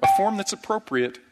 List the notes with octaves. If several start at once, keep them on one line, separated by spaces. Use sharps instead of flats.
G5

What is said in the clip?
a form that's appropriate